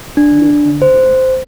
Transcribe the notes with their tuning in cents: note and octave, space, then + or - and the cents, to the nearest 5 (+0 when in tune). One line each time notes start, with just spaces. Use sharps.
D4 +0
C5 -10